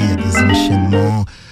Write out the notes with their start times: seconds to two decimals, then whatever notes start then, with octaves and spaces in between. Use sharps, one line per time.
0.01 G#3 B3 D4
0.18 G3 A3 A#3
0.35 G#3 B3 G4
0.49 D4 G#4 F5
0.72 B1 A2 G5
0.92 D3 A#4 C5